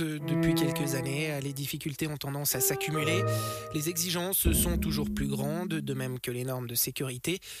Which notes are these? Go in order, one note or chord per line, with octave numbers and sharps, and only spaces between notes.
E3
G4
A2 A#4 D#5 D#6
G#3 F4